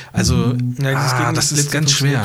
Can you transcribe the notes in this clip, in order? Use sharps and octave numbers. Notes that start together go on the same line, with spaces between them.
F#3
E2
F3
B2